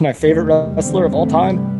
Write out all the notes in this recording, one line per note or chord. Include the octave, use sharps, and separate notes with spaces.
E2 D3 A3
E2 C3 G3
E2 D3 G3 C4
G2 E3 A3 C4
C3 G3 B3